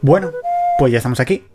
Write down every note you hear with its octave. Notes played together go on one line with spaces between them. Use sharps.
D5
B4
B4
F5